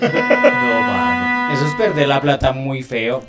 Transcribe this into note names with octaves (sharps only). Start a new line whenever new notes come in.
B3 B4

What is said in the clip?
No, mano. Eso es perder la plata muy feo.